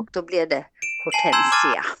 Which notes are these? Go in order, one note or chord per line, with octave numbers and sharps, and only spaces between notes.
D7 E7
G#5 A5 C7 F#7
A#5 C6 E6 G6 G#6 E7
D6 F6 G#6 A6 D#7